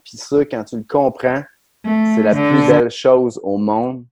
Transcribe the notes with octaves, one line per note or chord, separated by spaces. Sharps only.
A3
D3